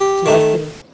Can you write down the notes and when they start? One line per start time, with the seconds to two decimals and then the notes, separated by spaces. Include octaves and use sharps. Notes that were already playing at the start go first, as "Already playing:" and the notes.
Already playing: G4
0.26 D#3 A3